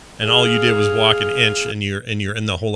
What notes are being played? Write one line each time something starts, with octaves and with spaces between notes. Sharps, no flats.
G#4 F5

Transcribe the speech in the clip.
and all you did was walk an inch, and you're and you're in the whole